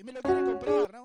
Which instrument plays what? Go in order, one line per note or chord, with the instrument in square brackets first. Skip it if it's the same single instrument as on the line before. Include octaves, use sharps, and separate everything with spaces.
[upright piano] C#4 F#4
[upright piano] D4 [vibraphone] G#4